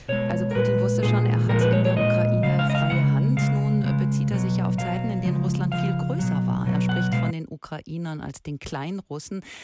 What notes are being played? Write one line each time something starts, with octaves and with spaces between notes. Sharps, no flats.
B2 G#3 C#5
A#4
A#2 G#3 B4
A#2 G#3 G#4
A#2 F3 G#3 A#4
B4
C#5
C#5
A#2 F3 G#3 D#5
C#3 G#3 F5
F5
D#5
F5
C#3 G#3 F#5
C#3 G#3 F5
C#3 G#3
B2 F#3
B2 F#3 F5
C#3 F3 G#3
C#3 F3 F5
B2 F#3
B2 F#3
F#5
B2 G#3 F5